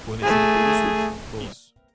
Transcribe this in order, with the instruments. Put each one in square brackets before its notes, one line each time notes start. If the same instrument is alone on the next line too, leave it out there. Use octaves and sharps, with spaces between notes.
[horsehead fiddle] A3 G#4